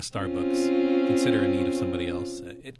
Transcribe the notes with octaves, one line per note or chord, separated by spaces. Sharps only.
C4 C#4 F4